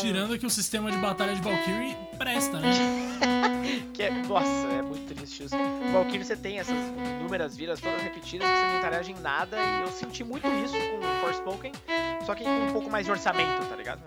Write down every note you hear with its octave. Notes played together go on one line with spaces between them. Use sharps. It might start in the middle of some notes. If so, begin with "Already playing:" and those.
F#4
F#4
E4
C#4
B3
B3
B3
C#4
C#4
B3
B3
B3
E4
F#4
F#4
C#4
A4
F#4
E4
C#4
E4
F#4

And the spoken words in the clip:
Tirando que o sistema de batalha de Valkyrie presta, né? que é. Nossa, é muito triste isso. Valkyrie você tem essas inúmeras vilas todas repetidas que você não interage em nada. E eu senti muito isso com Forspoken, só que com um pouco mais de orçamento, tá ligado?